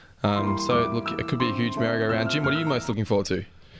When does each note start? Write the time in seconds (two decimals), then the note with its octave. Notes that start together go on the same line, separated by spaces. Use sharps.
0.25 A#5
0.36 E3 G3 A#3 C6
0.47 C6
0.59 C6
0.71 A2 G3 A#3 D6
1.06 E3 A#3 E6
1.39 D3 F3 C4 C6
1.74 D3 A3 C4
2.09 A#2 A3 C4 E6
2.26 F6
2.44 A2 E3 A#3 F6
2.55 E6
2.67 A#5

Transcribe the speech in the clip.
um, so look, it could be a huge merry-go-round. Jim, what are you most looking forward to